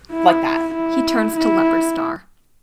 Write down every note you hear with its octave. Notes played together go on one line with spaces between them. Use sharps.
E4
E4
E4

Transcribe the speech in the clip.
like that. He turns to Leopardstar.